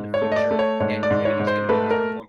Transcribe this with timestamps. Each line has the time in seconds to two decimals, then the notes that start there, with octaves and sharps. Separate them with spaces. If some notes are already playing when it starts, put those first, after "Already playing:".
Already playing: G#2
0.14 C#5
0.22 A3
0.32 D#5
0.36 D5
0.51 A3
0.59 C#5
0.80 G#2 C#5
1.03 D5
1.11 G#2
1.25 C#5
1.39 G#2
1.47 C5
1.69 A3 B4
1.91 A#4